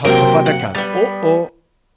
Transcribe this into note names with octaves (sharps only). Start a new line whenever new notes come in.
C3 F#3 A#3 A#4 C5 G5
F#5
G3 B3 A6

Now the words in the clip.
hat sofort erkannt, oh oh,